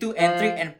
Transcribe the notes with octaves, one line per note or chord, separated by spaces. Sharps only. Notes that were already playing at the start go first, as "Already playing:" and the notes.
F3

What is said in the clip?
2 and 3 and